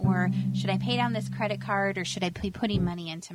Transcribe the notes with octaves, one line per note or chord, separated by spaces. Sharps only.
C3 F#3 G3
A#1 C#3 F3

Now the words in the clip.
Or should I pay down this credit card or should I be putting money into